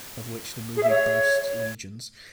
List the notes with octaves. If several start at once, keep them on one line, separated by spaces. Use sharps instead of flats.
G#4
E5
C#5